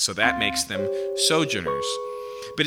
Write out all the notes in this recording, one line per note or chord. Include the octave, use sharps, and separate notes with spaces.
D2 C4 F5 C6 A6
G4 C5 C#5
G#4 B4 C#6